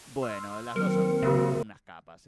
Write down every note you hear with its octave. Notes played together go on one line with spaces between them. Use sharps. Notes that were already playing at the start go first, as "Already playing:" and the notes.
C6 E6 F6
D#3 F#3 A#3 C4 A#4 C6 C#7
C#3 F#4 A#4 E5